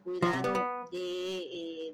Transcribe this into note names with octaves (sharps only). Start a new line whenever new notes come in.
F3
C3
B3
B3